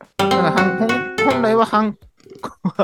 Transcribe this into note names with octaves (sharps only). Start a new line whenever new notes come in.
G3
C4
F#4
F#4
A4
C3